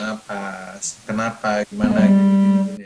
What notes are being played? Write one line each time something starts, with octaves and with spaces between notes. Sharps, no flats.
B3
G#3
G3